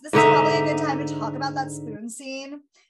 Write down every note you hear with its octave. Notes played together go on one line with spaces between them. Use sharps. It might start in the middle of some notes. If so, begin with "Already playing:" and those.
G#2 D3 D#4 E5